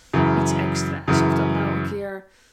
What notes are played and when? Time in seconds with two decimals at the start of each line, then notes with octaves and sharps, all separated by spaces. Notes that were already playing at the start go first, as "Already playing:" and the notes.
0.14 F#2 C#3 E3
1.08 F#2 C#3 E3